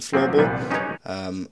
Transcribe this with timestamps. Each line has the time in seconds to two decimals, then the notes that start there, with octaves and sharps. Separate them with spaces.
0.13 F3 F#3 A#3 C4
0.37 C2 A#2 G3 B3 B4
0.70 C#4 D#4 G4 B4 C#5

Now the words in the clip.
floorball. Um,